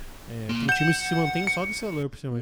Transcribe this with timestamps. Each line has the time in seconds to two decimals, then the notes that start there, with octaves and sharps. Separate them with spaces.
0.49 A#3 D5
0.69 F#5 G6 E7
1.47 C#7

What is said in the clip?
é, tem times que se mantêm só desse valor, pra você ter uma Uhum.